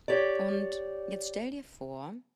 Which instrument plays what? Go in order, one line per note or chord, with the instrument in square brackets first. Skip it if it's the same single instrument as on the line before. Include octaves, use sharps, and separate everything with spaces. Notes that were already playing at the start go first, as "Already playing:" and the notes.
[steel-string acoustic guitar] G4 C#5 D5